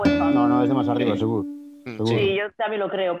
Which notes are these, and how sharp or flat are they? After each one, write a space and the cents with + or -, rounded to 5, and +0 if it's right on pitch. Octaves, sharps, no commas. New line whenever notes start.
D4 -30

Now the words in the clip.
UEFA. No, no, es de más arriba, Sí. seguro. Seguro. Sí, yo también lo creo.